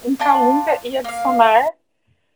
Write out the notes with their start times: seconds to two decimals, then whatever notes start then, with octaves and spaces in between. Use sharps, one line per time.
0.19 D4 F4 A5
1.04 A#3 F5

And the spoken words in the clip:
um calunga e adicionar